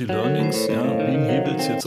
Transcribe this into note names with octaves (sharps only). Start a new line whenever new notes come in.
F#3 A#4
A4
F#3
A4
A2 C5
A2 C#5
A2 D#5
A2 F5
D#3
D#3
F#3
D#3
C4